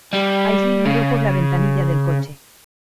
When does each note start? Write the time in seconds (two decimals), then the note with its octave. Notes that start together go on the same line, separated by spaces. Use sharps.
0.13 G3
0.85 C#3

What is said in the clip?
Aislin miró por la ventanilla del coche.